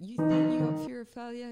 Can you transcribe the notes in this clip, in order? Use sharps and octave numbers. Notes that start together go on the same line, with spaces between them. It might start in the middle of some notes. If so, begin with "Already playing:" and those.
E3 D#4
E3
D#3